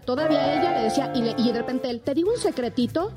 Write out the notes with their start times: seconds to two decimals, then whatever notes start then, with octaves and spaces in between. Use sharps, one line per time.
0.17 D3 C#5 D#5
0.30 E5 F#5
0.44 F3 E5 F#5
0.56 F5 G5
0.69 A#3 F5 G5
0.95 D3
1.21 A3
1.47 C4